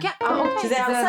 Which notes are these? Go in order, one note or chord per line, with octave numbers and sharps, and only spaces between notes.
A#4
E4
C#4
C5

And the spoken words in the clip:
כן, אוקיי, זה.